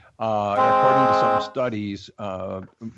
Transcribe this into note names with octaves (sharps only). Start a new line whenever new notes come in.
G#3 C4